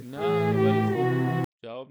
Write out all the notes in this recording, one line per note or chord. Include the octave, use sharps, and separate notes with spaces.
A2 E3 G#4
G4
C3 E3 F#4